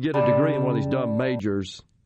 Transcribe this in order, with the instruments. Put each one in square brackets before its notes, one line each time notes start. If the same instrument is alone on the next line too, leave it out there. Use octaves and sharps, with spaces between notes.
[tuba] C#3 [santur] G3 A5